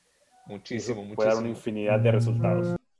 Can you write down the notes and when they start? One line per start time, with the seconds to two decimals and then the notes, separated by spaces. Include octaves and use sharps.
1.85 A#2
2.40 F3